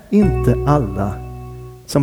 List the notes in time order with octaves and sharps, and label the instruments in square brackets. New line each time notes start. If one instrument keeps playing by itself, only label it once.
[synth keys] B1 B2 F#4 C#6 E7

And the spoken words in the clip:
inte alla som